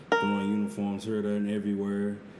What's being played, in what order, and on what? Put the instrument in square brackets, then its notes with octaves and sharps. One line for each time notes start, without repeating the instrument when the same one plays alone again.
[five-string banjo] A#4